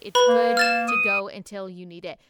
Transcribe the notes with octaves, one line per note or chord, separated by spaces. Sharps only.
B4 B5
A#3
F6 A6 E7
D#6